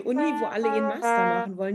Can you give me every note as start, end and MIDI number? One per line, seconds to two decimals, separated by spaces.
0.16 0.48 62
0.62 0.89 61
1.01 1.44 58